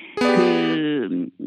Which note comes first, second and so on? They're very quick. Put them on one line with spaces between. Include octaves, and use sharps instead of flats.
G#4 B3 D5 G4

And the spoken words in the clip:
que